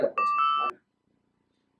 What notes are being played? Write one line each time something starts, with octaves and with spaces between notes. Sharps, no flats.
D6
E6